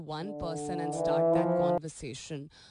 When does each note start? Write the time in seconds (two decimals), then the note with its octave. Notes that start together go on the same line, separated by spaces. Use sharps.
0.18 D3
0.95 E3
1.34 F3